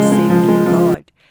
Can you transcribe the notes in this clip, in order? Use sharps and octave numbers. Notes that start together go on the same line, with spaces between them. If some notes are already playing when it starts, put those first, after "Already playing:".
Already playing: C#3 F3 G#3
G#3
F3
G#3
F3